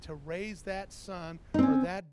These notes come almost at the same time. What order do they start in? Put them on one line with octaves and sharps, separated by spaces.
D#4 C4 C#4